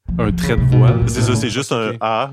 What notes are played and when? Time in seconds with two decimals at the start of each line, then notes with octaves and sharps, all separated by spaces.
0.09 F3
0.28 F3
0.43 C#3
0.57 C3
0.72 B2
0.87 A#2
1.01 A#2
1.17 A2